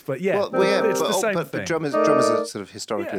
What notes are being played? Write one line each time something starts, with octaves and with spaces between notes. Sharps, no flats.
G3 C4 G4 A#4
A3 D#4 A#4 D5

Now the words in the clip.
but yeah, well, well yeah, it's but, the same but, thing. But drummers, drummers are sort of historically